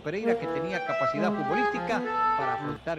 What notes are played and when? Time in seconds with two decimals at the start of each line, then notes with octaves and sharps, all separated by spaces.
0.23 A#3
0.39 E3
0.72 G5
0.87 E5
1.15 G#3
1.33 G4
1.50 G#4
1.74 F3
1.90 B3
2.04 A4
2.41 G4
2.58 D3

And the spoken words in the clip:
Pereira que tenía capacidad futbolística para afrontar